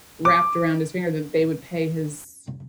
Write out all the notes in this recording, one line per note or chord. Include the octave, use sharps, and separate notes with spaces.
D6